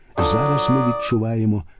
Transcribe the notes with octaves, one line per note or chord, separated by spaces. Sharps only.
D3 F3 F#3 A4 D5 D#6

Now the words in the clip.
зараз ми відчуваємо